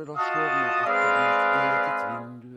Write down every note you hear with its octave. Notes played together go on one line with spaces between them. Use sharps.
F4 F#4 D#5 F5 A5 D#6
G#3 C4 G#4 B4 D5 F5